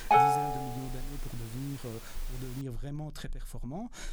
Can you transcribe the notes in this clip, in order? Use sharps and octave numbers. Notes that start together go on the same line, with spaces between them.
A4 D5 F#5 G#5